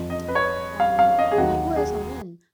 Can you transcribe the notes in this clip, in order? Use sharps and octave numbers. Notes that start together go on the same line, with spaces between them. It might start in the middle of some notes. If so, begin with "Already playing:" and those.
Already playing: F2 F3
D#5
B4
C#5
F5
F5
D#5
G#4
D#2 D#3 F#3 F#4
G#4